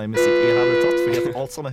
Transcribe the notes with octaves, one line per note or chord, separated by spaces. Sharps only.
F4 B4